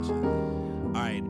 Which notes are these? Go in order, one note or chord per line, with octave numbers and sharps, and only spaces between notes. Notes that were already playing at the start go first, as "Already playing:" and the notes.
Already playing: E2 G#3
G#4
D#2 D#3 G3 C#4 A#4
G2 E3 G3 B3